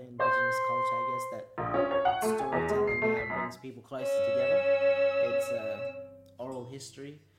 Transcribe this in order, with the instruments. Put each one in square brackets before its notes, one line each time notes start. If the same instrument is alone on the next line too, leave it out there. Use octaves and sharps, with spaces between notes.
[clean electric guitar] C5 [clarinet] C6
[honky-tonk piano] A#1
C#4
C#5
F#5
A3
G#5
E2
G#3
C7
A3
B6
F#2
[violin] C#4 E6